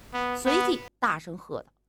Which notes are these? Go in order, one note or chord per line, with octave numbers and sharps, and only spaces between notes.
B3
B3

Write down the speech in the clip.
随即大声喝道